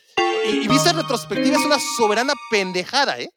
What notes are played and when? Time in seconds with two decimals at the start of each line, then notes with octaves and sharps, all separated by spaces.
0.17 F4 A4 G5 C#6 B6 F7
0.48 C#4 G#4
0.70 D#3 D#5 C#6 D#6 G7
1.35 C4 C#4 D#4 C5
1.55 A#5 D6 C#7 D#7